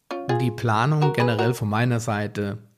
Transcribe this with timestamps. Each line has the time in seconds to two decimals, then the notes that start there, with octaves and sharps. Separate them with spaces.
0.11 C#4 F4
0.29 F4 G#4
1.02 F#4 A#4
1.20 G#4 B4
1.39 F#4 A#4